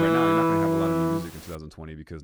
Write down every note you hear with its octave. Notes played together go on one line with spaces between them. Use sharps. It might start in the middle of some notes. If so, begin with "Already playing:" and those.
Already playing: E3